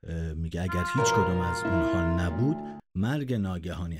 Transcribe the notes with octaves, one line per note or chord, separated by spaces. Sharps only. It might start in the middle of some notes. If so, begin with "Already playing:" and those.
F4
G2 B2 F3 A#4
F4
E4
D2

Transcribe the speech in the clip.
میگه اگر هیچ کدوم از اونها نبود مرگ ناگهانی.